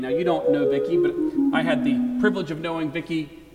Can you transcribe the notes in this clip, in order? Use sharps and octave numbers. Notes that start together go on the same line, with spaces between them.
B4
C#5
B4
G#4
F4
D#4
C#4
B3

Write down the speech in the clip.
Now, you don't know Vicky, but I had the privilege of knowing Vicky